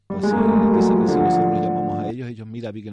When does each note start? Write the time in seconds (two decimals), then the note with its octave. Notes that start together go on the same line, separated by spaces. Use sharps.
0.10 G3
0.23 G#3
0.33 A#3
0.38 A3
0.52 G3
0.73 F#3
0.94 F3
1.08 D3